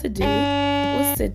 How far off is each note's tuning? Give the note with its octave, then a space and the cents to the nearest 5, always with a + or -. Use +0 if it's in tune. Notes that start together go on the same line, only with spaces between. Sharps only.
C#4 +45